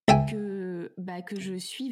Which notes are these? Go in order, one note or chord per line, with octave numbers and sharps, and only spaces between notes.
C#2 E5 G5 G#5